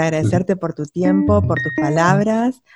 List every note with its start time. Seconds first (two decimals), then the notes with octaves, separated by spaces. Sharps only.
1.05 D4
1.28 F#2
1.44 B2
1.57 A#6
1.78 D#4
1.96 E5
2.08 D3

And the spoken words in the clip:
agradecerte por tu tiempo, por tus palabras,